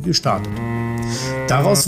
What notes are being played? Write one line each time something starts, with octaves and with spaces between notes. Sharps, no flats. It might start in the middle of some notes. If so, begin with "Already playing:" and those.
G#2
A#2
C3
C#3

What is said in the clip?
gestartet. Daraus